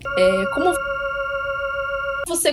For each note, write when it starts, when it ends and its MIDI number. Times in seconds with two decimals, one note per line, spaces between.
0.05 2.24 73
0.05 2.24 89